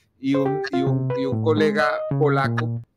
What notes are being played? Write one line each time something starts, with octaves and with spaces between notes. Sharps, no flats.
C5
G4
F4
C3
B4
A2
G#3
D#5
C#3
A#2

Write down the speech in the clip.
y un, y un, y un colega polaco